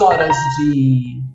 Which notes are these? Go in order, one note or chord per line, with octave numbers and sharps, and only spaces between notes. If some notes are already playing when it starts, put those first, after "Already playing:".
A#6
G6
A#5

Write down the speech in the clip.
horas de